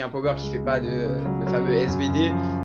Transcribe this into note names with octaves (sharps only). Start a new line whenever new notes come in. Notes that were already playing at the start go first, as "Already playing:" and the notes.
C#2
G#3
B2
C#2
C#3
F#3
F#3
C#3
F#2
F#2
F3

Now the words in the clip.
un power qui ne fait pas de, de fameux SBD,